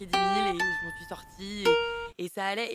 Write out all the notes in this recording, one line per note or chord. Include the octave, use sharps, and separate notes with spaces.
G4
A5
A#4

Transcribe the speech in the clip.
et 10 000 et je m'en suis sortie et, et ça allait.